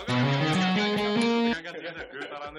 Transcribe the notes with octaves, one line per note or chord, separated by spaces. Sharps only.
B2
C#3
D#3
F#3
G#3
G#3
A#3